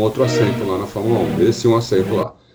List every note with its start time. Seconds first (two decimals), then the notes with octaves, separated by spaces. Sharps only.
0.15 B2 A#3 D#4 A#4 E5
1.02 A#2 G3 B3
1.91 G#2 E3 G3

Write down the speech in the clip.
outro assento lá na Fórmula 1, merecia um assento lá.